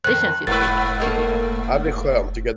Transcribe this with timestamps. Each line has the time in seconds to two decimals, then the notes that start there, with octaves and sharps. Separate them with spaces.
0.04 F2 D#3 F#6
0.47 F1 G#2 A#3 B4 A6
1.00 A3 A#3 D#5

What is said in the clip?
Det känns ju tryggt tycker jag. Ja, det är skönt tycker jag.